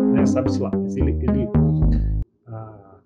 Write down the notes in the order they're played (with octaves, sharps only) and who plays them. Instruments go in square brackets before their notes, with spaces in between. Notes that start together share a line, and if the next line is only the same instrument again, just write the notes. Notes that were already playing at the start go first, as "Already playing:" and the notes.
Already playing: [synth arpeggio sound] G#3 C4
G2
G2
G2
D#2
G#3
D#2
G#1